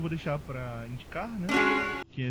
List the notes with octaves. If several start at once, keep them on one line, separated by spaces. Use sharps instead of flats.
G#3 C#4 D4 F#4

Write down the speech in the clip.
vou deixar pra indicar, né? Que